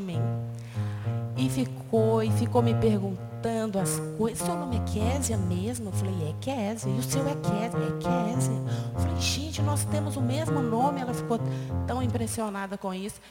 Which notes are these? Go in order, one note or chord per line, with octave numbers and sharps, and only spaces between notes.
A#2
G#2
A#2
C3
A#2
G#2
A#2
A#2
D#3
F3
F2
F2
G#2
G#2
C3
D#3
F3
D#3
F3
C3
A#2
F2
G#2
G#2
A#2
D#3
F3
D#3
C3
F2
G#2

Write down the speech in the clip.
mim. E ficou, e ficou me perguntando as coisas. Seu nome é Késia mesmo? Eu falei, é Késia. E o seu é Késia? É Késia. Eu falei, gente, nós temos o mesmo nome. Ela ficou tão impressionada com isso.